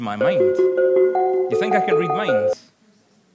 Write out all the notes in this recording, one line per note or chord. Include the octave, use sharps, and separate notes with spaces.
C5
F#4
F#4
C5
F#4
F#5
F#4
A4
F#5
A4
F#5
C5